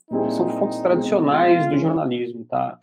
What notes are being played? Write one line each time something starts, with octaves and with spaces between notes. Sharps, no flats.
A#2 G3 C4 D#4 E4 G#4
B2 G#3 C4
F4
E3 G#3 C#4